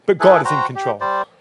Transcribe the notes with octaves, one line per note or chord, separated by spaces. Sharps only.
E4 G#4 A4 B4
F#4 C5 G5 A#5
G4
G3 C5 D5